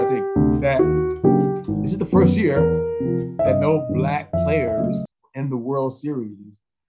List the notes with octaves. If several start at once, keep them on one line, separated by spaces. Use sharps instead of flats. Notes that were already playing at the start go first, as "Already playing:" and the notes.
Already playing: G4
D2 C3
D#2 F#4
C#3 F#3 A#3 D4 G4
G#1
F#2 D#3 F#3 B3
E2 A#4
C3
F3
E5
G1 D#5
G2 D#3
F2 E5
E5
C#3 F#3 A3 D#5